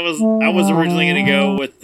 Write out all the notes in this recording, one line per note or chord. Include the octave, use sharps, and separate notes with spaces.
A3
G3
E3
F3
G3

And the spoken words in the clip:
was I was originally going to go with